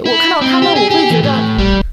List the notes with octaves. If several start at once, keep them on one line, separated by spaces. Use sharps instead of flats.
E4
C4
G4
G#4
G4
E3
A2
G3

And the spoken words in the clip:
我看到他们，我会觉得